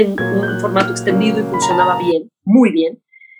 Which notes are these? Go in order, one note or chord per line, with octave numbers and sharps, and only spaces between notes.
A#2 F#3 A#3 G#6
G6
F#6
F6
C#3 F#3 A#3
B5
A#5
A5
A#5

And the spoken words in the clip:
un formato extendido y funcionaba bien, muy bien.